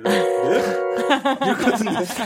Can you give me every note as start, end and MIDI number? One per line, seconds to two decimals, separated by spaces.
0.05 1.10 66
0.05 1.10 70
0.05 1.10 71
0.05 1.10 73
0.05 1.10 77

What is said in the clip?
네? 이럴 것 같은데.